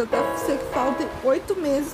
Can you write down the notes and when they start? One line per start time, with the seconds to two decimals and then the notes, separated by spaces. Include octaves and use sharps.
0.12 C#3 E3 G#3 C#4 A#4 C5
0.41 A#4 C5
0.72 C#3 E3 G#3 C#4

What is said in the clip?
até ser que faltem oito meses